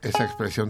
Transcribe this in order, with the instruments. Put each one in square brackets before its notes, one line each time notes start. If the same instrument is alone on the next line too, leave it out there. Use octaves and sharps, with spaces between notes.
[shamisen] G#4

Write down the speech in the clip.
esa expresión